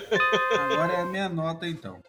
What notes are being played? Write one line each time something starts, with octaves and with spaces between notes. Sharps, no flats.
C5 D#6 A6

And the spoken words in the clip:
Agora é a minha nota então.